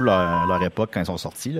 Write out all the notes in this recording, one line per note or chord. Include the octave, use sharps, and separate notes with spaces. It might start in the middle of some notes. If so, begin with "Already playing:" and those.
Already playing: G6
C6
B5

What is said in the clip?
leur, époque quand ils sont sortis.